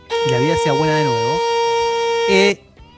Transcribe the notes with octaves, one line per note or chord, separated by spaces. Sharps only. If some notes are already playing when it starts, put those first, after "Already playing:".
A#4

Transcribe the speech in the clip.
y la vida sea buena de nuevo, eh,